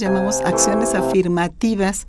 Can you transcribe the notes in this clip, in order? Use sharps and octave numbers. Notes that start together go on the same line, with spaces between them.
C3 G#5
E3 A3
C3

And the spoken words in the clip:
llamamos acciones afirmativas